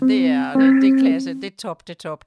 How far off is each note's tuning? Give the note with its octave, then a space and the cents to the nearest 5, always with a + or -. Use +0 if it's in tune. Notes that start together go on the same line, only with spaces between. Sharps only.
C4 -15
C4 +35